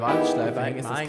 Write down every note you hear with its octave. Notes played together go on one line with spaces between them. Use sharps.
D#3 G#3 B3 E4 G4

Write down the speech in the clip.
Warteschleife hänge, ist das Gott.